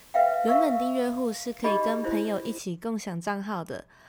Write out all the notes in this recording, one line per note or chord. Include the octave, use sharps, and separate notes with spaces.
B4 E5 F5 G5
E5 F5 C#6 E6
D4 D#4 G4 G#4 D#5 B5
D4 E4 F4 C5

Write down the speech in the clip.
原本订阅户是可以跟朋友一起共享账号的，